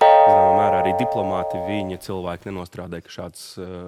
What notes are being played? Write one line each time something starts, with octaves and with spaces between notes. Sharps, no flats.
A4 C#5 D#5 F5 G5 A#5